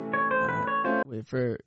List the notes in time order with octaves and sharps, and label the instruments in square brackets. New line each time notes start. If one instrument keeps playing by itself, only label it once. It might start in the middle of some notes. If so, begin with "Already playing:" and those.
Already playing: [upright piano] C3 E3 A3 C#4
[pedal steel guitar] C#5
C5
B4
C#5
[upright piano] A3 C#4 F4 [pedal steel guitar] C5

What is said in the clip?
uh, for